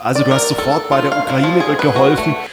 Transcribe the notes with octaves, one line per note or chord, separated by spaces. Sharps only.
D5
A#4
A4
F4
F5
E4
F3
G#4
B4
F#4
A3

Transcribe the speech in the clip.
Also du hast sofort bei der Ukraine geholfen